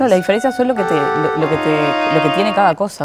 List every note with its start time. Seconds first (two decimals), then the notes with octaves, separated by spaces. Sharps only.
0.12 F#5
0.76 G4 A4 F#5
1.41 D#4 F4 C#5 F5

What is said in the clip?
No, las diferencias son lo que, te, lo, que, te, lo que tiene cada cosa,